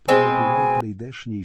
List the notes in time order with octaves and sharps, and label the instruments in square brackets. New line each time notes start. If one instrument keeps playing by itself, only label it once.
[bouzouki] B2 G#3 C4 [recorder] G#5